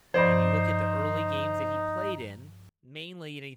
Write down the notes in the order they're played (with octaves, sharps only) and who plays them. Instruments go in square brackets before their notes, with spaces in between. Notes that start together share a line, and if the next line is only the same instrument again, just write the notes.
[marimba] G2 F3 [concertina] D#4 [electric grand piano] C5 D5